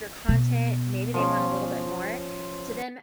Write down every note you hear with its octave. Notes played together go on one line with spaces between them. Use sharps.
B2
F3 C#4